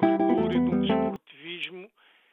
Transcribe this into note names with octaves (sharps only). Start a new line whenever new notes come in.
G3 E4 G4
E4 G4
B3
E2 A3
B3
G3 B3
A3 C4